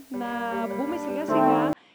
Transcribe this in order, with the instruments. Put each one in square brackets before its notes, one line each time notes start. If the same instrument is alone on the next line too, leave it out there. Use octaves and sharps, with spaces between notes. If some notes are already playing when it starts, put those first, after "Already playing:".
[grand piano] G3
A#3
G3
G3
D4
G3
[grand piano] D#3 [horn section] A3 C4
[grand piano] D4